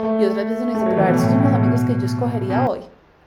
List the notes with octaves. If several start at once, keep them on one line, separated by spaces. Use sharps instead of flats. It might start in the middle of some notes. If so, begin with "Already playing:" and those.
Already playing: A3
A3
F#3
E3
B2
A2
A2
B2
B2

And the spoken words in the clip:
y otras veces uno dice, pero a ver, esos son los amigos que yo escogería hoy.